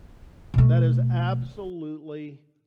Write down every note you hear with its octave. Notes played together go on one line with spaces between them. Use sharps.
B2 A3